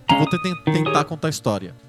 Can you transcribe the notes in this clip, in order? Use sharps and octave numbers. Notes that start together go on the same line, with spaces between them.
G#3 C#4 F5 A#5
D#6
D#3
D#3 G4 G#4 C#5 D#6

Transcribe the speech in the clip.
vou te- tentar contar a história.